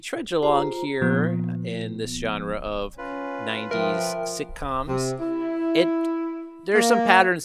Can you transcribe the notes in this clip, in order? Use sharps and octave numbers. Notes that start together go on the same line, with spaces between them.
F4 G4 G#4 C5 A#5
A#2 F3 B3
C#4 F4 B4
F3 A#4 E5 G5
C3
E4
A#3